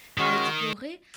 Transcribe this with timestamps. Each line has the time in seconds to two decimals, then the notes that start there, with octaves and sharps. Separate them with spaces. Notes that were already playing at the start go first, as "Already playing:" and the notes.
0.18 D#3 G#3 C#4 F#4